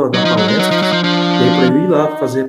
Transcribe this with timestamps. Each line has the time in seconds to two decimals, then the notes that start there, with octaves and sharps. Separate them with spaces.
0.14 F#3 D#4
0.25 F3
0.37 F#3
0.48 G#3
0.59 F#3 D#4
0.71 F3
0.82 F#3
0.92 F3
1.04 F3 D4
1.94 D#4